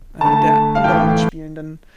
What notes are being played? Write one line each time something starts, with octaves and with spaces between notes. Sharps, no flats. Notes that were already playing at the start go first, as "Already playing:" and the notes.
D3 A3 A5
F5
A2 E3 A3 G5